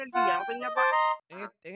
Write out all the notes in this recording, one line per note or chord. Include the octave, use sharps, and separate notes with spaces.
F4 F#5
G5
D#5
C5 A5 D6
D#5 A#5 C6